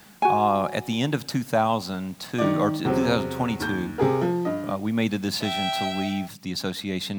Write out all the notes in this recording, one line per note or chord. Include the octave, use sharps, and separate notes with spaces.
F#4 G#5
D#3 D5
E2 C3 F#3 C4
D#2 G6
C3 G4 G#4 A#4
F3
G2 D#5
E5 G5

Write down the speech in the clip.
uh, at the end of 2002 or 2022, uh, we made a decision to leave the association.